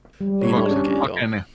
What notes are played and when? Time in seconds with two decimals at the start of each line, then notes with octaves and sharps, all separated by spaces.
0.21 G3
0.41 C#5
0.58 D4
0.70 C#4
0.88 C#4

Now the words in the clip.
Niin Hyväksi. olikin, pakene, joo.